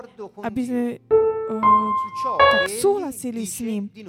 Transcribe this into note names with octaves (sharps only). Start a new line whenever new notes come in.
A4
C6
C#5